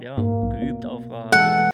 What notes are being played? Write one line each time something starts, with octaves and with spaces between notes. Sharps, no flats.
G#2 A#3
B1
B2
E3 G#3 A4 F#5